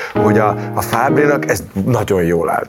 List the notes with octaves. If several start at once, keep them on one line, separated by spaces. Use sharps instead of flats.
A#2 G#3 D#4 G#4
D#3 A#3 D#4 G4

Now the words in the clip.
hogy a, a Fábrinak ez nagyon jól áll.